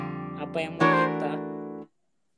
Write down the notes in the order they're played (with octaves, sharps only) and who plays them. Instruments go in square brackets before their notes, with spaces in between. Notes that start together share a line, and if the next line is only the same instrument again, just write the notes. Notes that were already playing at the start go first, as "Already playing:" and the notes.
Already playing: [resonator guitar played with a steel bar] F2 D3 G3
[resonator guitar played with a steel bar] E3 A3 D4 F#4 A#4 [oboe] C#5
[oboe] C5